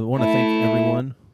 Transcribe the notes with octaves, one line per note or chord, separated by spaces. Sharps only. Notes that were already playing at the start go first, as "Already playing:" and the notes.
A3 E4